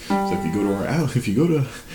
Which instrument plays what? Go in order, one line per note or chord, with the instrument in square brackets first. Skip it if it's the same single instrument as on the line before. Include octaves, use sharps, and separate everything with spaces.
[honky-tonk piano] G3